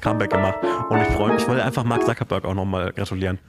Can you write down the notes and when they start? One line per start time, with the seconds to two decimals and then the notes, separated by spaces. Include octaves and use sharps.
0.05 D#4 D5
0.31 A4 A#4 D5 E5 A5
0.62 C#4 F4 A4
0.93 D4 E4 G#4 F#5 A5 A#5
1.27 A3 A#3 G4 A#4 D#5 G#5
1.94 E4 F#4 G#4 G#5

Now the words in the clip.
Comeback gemacht. Und ich freue ich wollte einfach Mark Zuckerberg auch nochmal gratulieren.